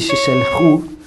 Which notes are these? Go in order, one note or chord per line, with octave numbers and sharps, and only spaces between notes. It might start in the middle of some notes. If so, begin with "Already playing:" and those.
C#5